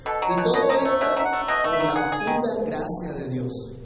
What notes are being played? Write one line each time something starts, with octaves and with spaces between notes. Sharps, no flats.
B2 A4
F#3
C#5
B2
B2 D#5
C#5
F#3 D#5
C#5
A3
B2 E5
F#3 E5
F#5
A3
B2 D#5
A3
E5
F#3
G#4 F#5
G#4
G#5
D#3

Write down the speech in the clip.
Y todo esto por la pura gracia de Dios